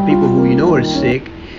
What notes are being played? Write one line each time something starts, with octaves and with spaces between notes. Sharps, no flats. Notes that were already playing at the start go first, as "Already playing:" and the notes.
Already playing: G3
F4
A#3
D#3
C#4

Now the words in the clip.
people who you know are sick